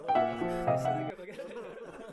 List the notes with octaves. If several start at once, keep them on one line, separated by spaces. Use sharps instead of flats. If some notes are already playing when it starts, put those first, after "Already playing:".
G5
A#2 E5 F#5
F3
C3 D#5 F5
E5 F#5
D#3